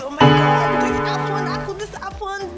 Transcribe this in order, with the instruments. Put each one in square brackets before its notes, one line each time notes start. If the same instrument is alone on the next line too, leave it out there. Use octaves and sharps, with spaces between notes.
[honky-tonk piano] D3 B3 G#4 G#5 B5 F#7